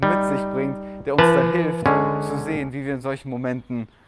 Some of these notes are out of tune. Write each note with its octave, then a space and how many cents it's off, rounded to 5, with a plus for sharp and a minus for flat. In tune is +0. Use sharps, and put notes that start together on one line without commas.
G3 +0 D#4 +0
E3 +40 B4 -25 A5 +5
D3 +10 G#3 +0 C#4 +0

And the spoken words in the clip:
mit sich bringt, der uns da hilft zu sehen, wie wir in solchen Momenten